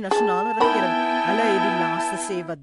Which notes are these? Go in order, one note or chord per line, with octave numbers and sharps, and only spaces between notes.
G#4 A5
B3 D#4 E4 A#4 G5 G#5 B5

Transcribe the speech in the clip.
nasionale regering, hulle het die laaste sê wat